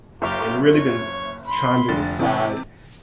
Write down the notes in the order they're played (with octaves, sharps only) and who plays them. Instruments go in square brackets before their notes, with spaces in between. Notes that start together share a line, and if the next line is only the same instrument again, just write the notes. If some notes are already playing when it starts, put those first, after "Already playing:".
[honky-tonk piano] F#1 E5 C#6 [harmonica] F4 G4 A#4
[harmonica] C#5
B5 C6
[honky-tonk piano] F1 D3 A6
[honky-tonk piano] C3 E3 [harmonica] B3 C#4 D4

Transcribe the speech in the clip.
and really been trying to decide